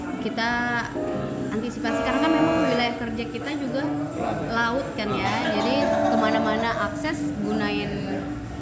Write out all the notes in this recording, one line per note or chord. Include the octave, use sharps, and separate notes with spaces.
C3
C4 F4 G4 G#4 D#5
C#3 G3 A#3
C3 G#4
A#3 C#4 D5 E5
F#3 G3 A3 D4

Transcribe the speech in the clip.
kita antisipasi karena kan memang wilayah kerja kita juga laut kan ya. Jadi ke mana-mana akses gunain